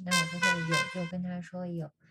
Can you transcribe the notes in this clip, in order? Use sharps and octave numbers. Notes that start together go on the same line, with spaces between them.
C5
B4
C5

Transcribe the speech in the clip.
那我都会有，就跟他说有。